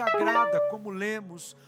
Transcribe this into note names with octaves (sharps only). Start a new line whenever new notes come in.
E5
G#4
E4
A#5
D5